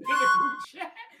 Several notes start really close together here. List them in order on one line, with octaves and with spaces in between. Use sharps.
C6 F#6 C#6